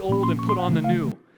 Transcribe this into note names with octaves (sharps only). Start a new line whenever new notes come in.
A#2 F3 A#3 C#4 B5
C6
C#6
C6
F#5
C#3 E3 A3
F5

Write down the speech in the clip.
old and put on the new,